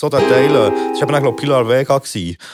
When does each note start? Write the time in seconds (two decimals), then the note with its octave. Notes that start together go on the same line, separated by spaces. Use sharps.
0.17 C4 E4 G4 G#4 A#4